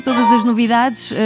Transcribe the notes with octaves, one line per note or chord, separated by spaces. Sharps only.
B4 D5 G#5 A#5